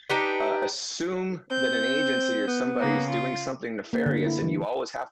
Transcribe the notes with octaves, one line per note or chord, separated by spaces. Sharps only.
D4 D#4 G4 B4
C4 G6
B3
C#3 A#3
F4
A#3
D3
E4
E3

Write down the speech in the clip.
uh, assume that an agency or somebody is doing something nefarious, and you always have